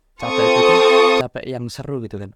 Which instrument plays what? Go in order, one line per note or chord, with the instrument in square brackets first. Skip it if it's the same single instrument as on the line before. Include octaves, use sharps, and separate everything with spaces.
[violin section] C4 F4 A4 C#6 D#6